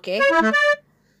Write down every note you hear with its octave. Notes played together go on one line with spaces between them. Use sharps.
C#5
E4
A3
D5